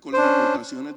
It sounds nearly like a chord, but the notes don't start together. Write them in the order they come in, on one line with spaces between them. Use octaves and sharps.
C5 D4 C#4